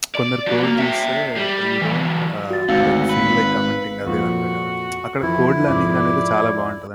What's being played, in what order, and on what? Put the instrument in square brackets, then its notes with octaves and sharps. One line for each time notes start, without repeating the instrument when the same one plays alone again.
[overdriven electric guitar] D5
F3 F#4
A#3
E5 G5
G3
E3 F#3
[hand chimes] F#4 F#5 A6
[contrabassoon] G#1 [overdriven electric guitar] D2 [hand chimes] F5 E6 C#7
[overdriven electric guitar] B4
[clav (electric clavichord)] F2 A#2 [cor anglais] F#4
[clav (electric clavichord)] F2 E3 [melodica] E4
[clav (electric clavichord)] F2 G#2 [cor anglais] D5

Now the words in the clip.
కొందరు కోడ్ చూస్తే you don't like feel like commenting అది ఇది అంటారు కదా. అక్కడ కోడ్ లర్నింగ్ అనేది చాలా బాగుంటుంది.